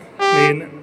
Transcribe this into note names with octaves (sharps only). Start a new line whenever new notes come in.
G4